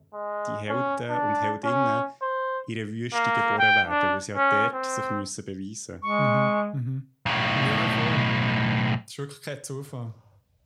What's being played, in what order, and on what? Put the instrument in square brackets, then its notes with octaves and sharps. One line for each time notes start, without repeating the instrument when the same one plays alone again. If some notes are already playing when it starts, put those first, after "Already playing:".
[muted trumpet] G#3
C#4
D4
C#4
C5
[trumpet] A#3
G5
D4
C#4
C4
[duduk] G#3 [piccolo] C#6
[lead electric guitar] B1 A2